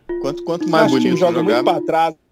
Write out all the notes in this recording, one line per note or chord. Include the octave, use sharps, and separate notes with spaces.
F4
D#4
D#4
F#4
F4
D#4
F4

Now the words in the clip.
Quanto, quanto mais bonito o time joga jogar... muito para trás,